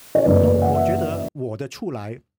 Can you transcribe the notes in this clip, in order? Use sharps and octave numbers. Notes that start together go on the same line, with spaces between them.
C#5
F#1 F#2 E3 A3 B4 D5
F#5
E5